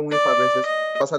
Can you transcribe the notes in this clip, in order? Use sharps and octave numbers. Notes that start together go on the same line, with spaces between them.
D5
D#5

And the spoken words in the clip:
un hijo a veces? Pasa